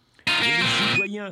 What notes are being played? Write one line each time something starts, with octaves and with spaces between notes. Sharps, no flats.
D#4 F4
A#3
A#2 C4